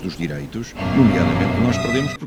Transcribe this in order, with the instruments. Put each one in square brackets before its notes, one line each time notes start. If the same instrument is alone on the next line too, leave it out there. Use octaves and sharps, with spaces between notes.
[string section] G1 A3 A#3 [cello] F#2 B2
[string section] E5 D#6 B6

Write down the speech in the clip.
dos direitos, nomeadamente que nós perdemos por